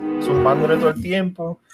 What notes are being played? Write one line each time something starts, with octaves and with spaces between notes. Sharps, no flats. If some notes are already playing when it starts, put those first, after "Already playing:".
Already playing: D#3 G#3 B3
F#4